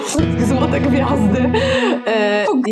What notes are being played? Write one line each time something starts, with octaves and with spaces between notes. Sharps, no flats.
F2 A#2 E3 B3